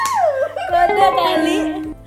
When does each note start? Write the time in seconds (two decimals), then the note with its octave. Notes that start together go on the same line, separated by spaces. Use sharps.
0.89 G#4
1.01 C#5
1.13 C5
1.25 F#4
1.36 D#4